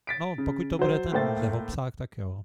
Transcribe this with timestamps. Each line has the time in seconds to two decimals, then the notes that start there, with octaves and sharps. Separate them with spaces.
0.07 A6 B6 D7
0.38 C#3
0.79 F#3 C5
1.12 A2 A3 A#3 C5 G5 A6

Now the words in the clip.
No, pokud to bude ten DevOpsák, tak jo.